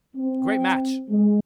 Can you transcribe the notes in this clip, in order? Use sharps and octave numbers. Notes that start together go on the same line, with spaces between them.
C4
G#3